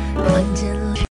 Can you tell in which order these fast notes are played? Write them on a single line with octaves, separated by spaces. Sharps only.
D4 G4 A#4 F#3 C#4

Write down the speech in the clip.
见了